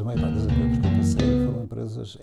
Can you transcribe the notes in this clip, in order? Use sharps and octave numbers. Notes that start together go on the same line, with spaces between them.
D#2 D#3 A#3
C#2 B2 A#3
F#2 E3 A#3
C#2 C#3 E3 B3